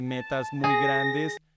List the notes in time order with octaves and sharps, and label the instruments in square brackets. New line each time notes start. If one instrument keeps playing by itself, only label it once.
[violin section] A5
[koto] G#4 [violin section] A#6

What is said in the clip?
metas muy grandes,